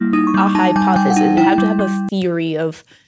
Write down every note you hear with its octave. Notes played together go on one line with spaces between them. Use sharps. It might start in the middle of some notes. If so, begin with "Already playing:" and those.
Already playing: G3 A#3 E4
D#4 D#6
C#6
G3
D6
D#4 A5
G3 G#5
G3 G5
F#5
D#4
E4 G5
G3
G3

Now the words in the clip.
a hypothesis. You have to have a theory of,